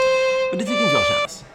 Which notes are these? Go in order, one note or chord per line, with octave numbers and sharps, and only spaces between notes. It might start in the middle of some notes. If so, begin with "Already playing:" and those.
Already playing: C5
D5